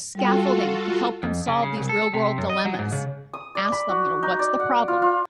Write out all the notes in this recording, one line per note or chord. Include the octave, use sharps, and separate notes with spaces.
G3 F4 F#4 A4 G5
F2
C#3
C#3
C2
A4
C3
F#2
D#5
F#3
G#2
C#3
D#6
D5
B5
F#4
D#4
D5
F#5
F4
F4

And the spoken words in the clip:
scaffolding to help them solve these real world dilemmas. Ask them you know what's the problem?